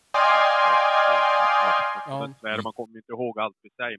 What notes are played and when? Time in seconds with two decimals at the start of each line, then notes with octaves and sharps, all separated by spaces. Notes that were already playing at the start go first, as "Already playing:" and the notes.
0.14 D5 D#5 F5 G5 G#5 C6